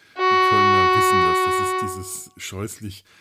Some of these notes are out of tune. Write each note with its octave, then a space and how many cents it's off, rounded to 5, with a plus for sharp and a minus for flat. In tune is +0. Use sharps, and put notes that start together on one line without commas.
F#4 +10